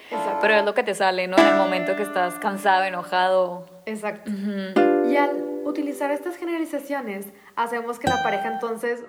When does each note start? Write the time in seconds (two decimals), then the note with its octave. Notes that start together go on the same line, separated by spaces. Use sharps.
0.12 D4 E4 F4 A4
1.38 D4 E4 E5 F#5
4.76 D4 F4 G4 B4
8.07 G5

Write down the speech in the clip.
Exacto. pero es lo que te sale, ¿no? En el momento que estás cansado, enojado. Exacto. Y al utilizar estas generalizaciones, hacemos que la pareja entonces